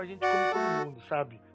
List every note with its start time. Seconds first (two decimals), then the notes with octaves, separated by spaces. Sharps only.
0.21 F#4 D5 F#5
0.52 A3 F#4 A4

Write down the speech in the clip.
a gente come todo mundo, sabe?